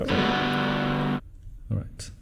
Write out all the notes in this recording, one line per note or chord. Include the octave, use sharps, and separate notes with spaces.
D3 G3 B3 D4 F#4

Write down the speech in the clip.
quick. Yeah. All right.